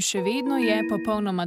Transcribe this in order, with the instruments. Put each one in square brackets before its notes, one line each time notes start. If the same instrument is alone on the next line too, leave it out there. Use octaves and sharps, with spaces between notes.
[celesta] B4 A#5
[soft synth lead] E4
[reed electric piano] A#3 [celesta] A#6 D#7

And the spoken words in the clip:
še vedno je popolnoma